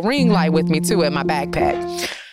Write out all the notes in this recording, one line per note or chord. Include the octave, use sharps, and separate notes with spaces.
F3
F4
F4
F4
F4